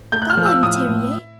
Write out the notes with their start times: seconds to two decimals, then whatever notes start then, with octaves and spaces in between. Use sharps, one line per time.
0.12 A3 G6
0.22 F#6
0.30 F6
0.37 F3
0.45 E6
0.62 A2 D#6
0.87 A2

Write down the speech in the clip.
ကောင်းပါပြီချယ်ရီရဲ့